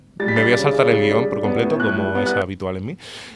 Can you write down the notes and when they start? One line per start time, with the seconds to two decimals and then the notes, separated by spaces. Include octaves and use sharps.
0.20 G3 A6
0.28 B6
0.36 D4 A6
0.55 C#3
0.73 C#3
0.90 G3
1.09 D4
1.26 G3
1.44 B3
1.62 A2
1.80 E4 F#6
1.97 G3
2.15 B3
2.26 F#6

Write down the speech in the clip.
Me voy a saltar el guion por completo, como es habitual en mí.